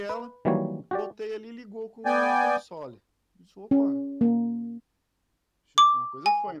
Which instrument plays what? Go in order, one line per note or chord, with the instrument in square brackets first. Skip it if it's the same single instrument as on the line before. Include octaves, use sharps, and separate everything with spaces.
[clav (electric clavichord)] B4
D#3 E3 F#3 G3 A#3 C#5
F#4 G4 D5
[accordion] B3 D5 G5 G#5
[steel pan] C#4
A#3
[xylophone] D6
G#5